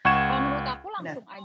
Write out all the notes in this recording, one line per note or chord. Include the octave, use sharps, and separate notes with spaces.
C#2 F#5 C#6 G#6 E7